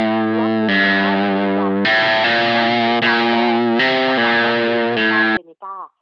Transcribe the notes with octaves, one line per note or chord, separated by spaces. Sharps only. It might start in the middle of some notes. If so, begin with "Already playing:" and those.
Already playing: A2
G2
A2
A#2
A#2
C3
A#2
A2